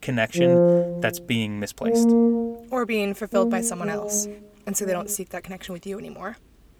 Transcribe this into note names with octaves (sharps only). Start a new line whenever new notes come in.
F3
A#3
A#3
G#3
G#3